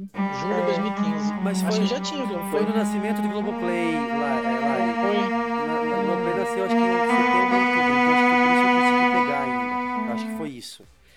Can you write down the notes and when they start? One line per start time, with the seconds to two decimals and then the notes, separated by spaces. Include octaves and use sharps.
0.14 G3
0.96 G#3
1.37 F#3
1.77 G3
2.59 G#3
3.41 A#3
6.69 A#3
7.09 B3
7.50 B3
9.14 B3
9.95 A3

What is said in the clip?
Julho de É. 2015. Mas Acho foi- que já tinha Globoplay. Foi no nascimento do Globoplay, lá, é, Lari. Foi. Na- Hum. Globoplay nasceu acho que em setembro, outubro. Então acho que foi por isso que eu consegui pegar ainda. Eu acho que foi isso.